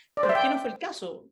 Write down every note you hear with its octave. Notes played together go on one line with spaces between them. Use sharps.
D5
C5
E5
G5